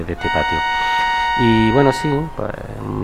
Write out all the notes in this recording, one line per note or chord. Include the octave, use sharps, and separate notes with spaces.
F#5 A#5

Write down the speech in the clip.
este patio. Y bueno, sí, pues, un